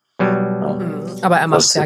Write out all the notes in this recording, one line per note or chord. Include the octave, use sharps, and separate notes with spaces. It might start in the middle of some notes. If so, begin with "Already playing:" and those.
B2 F#3 G3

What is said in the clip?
Ja. Mhm. Aber er macht es ja